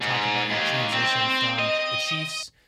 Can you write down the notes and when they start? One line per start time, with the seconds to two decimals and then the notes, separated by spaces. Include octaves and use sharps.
0.01 G#2
0.50 D#2
0.93 C4
1.59 D#5